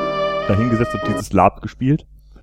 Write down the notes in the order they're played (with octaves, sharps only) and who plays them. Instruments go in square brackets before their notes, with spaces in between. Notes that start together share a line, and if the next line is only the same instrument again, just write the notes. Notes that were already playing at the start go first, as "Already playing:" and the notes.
Already playing: [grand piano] D#3 G3 C4 E4 [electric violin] D5
[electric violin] D#5
[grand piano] C#3 E3 G3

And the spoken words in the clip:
dahingesetzt und dieses Lab gespielt.